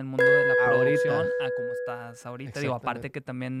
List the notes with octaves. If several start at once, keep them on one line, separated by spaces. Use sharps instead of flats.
B4 G#6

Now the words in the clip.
el mundo de la Ahorita. producción a como estás ahorita. Digo, aparte que también...